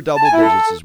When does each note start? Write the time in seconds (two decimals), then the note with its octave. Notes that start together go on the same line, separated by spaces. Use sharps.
0.16 A5
0.24 G#5
0.33 E4
0.41 A4